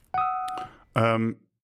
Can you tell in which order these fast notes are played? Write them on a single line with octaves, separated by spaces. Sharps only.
F#5 D#6 E6